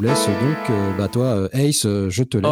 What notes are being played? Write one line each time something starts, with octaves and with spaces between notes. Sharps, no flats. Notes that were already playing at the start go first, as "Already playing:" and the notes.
G#3 A#3 E4 A4 B4 E5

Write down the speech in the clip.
laisse donc bah toi euh, Ace, euh, je te laisse.